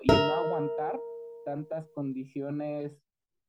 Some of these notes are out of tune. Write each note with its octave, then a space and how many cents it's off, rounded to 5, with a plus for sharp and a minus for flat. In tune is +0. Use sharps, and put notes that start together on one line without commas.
A#4 +0 E5 -20